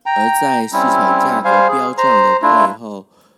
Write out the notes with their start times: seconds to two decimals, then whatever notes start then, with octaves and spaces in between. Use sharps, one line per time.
0.06 G5 A#5
0.73 G3 C4 C#4 E4
1.44 G3 C5 F5 G#5
1.68 G#4
1.98 C5 A#5
2.42 A3 D4 E4 F4